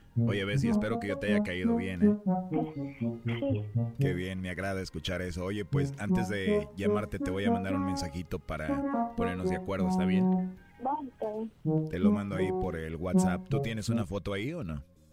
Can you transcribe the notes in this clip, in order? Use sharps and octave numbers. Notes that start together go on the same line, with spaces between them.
A#2
C#3
A#3
G#3
A#3
C#4
G#3
A#3
G#3
F#3
D#3
C#3
A#2
A#2
G#2
A#2
C#3
C#3
F#3
G#3
G#3
C#4
A#3
C#4
C#4
C#4
A#3
A#3
F#3
F#3
D#3
G#3
D#3
F#3
F#3
C#3
A#2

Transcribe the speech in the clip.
Oye, Bessie, espero que yo te haya caído bien, ¿eh? Sí. Qué bien, me agrada escuchar eso. Oye, pues antes de llamarte te voy a mandar un mensajito para ponernos de acuerdo, ¿está bien? Bueno, está bien. Te lo mando ahí por el WhatsApp. ¿Tú tienes una foto ahí o no?